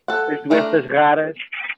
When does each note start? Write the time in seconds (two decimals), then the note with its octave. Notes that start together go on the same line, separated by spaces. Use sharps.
0.08 A4 F#5
0.50 E3 A3 D4 A#4